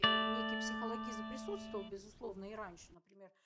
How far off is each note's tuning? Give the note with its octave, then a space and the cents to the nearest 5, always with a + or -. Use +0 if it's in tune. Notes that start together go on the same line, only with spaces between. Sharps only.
A3 +0 D5 +0